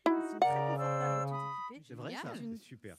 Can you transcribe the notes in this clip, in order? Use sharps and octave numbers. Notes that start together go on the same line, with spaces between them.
D#4 E4 F#4
C#3 A#4 D5 F#5 A#5
C5 D5 E6
B5 D#6